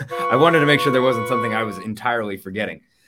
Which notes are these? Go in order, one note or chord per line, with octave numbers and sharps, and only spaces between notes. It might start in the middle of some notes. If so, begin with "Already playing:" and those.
F4 B4 C#6